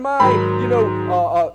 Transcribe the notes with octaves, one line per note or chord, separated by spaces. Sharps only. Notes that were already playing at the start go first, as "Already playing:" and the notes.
G#2 D#3 F#3 B5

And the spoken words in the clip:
my you know uh, uh,